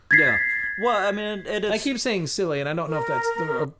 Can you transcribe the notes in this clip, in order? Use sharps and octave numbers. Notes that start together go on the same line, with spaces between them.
G#6 A6 B6 C7
A#4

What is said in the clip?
Yeah. Well, I mean, it, I keep saying silly, and I don't know if that's the,